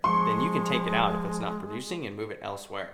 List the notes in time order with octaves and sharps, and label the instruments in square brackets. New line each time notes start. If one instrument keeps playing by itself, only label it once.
[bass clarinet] F3 [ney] G#3 [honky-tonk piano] C6 C#6